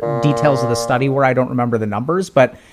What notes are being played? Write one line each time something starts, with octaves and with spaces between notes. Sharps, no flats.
A#2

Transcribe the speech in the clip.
details of the study were. I don't remember the numbers, but